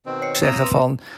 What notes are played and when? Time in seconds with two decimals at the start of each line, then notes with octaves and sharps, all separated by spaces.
0.06 B2 D#3 C4
0.22 C#5 C7 C#7
0.42 B3 C4 A#5 D#6 E6
0.60 B4 C6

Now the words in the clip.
zeggen van